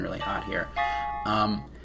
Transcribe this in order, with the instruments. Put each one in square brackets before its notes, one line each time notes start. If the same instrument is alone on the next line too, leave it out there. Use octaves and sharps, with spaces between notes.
[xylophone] D5 A5 D6 A#6 F#7
F5 G#5 C#6 D#6 A6 B6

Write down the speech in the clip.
really hot here. Um,